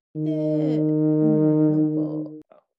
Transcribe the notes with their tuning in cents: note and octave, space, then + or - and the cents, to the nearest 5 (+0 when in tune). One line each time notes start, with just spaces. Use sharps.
D#3 -20